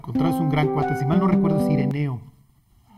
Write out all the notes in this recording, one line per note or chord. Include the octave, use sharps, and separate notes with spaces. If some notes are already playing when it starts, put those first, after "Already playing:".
C4
G4
F#5
G3
G3
B3